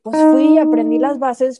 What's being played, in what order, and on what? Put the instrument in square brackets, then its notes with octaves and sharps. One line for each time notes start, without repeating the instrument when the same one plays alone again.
[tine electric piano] D#4